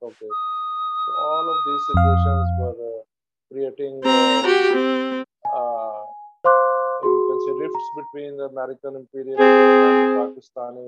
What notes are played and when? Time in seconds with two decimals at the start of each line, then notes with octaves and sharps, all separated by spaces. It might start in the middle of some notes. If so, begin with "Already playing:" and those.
0.31 D#6
1.94 F2 F5
4.04 C4 A#5
4.44 F#4 G4
4.73 C4
5.45 G#5
6.44 C5 F5 C6 D6 F#6
7.03 F#4 G#4 C6
7.75 A#5
9.38 C4 G#4